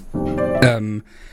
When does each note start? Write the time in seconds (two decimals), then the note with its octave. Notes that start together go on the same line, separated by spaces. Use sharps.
0.14 G1 F2 C3 D#3
0.38 C5 D5
0.55 E5